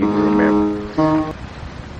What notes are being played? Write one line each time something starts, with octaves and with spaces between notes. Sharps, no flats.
G#2
D#3